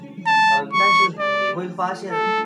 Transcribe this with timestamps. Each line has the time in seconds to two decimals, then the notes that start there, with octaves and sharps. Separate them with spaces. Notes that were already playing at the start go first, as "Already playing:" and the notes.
0.27 A5
0.73 C#6
1.19 D5
2.11 A4